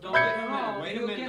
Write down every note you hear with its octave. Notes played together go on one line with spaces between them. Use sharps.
E5 B5 G6 G#6 C#7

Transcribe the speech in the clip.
Don't wait get a me wrong. Wait a You minute.